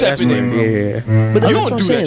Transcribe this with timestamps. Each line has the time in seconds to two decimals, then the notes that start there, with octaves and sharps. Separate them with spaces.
0.20 B2
1.07 A2